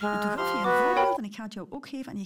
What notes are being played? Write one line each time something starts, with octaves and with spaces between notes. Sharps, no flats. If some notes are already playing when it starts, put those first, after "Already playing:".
G#3 F6
F3 G4 C6 F6
B3 F#4 B4 D6
A#4 C#5 G5 B5